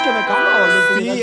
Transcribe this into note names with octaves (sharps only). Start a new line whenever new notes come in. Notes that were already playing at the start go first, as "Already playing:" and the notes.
Already playing: C4 E4 G5
B3 E4 G4 B4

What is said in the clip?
que me cago. Sí,